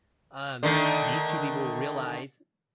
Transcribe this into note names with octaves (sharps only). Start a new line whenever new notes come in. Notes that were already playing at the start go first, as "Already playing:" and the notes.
D3 D#3 A3